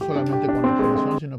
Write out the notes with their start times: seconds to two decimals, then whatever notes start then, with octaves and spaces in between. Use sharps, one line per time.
0.01 G4
0.16 D4
0.33 G4
0.49 D4
0.64 C4
0.79 G#3
0.96 G#3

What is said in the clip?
solamente con la operación, sino